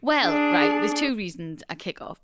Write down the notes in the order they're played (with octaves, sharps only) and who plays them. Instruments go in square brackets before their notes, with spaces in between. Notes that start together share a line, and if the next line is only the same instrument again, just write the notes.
[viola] D4 G#4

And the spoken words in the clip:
Well, right, there's two reasons I kick off.